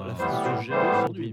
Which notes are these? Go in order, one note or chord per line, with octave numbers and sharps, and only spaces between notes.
A2 E3 G3 B3 C5
C5
A2 E3 G3 B3 C5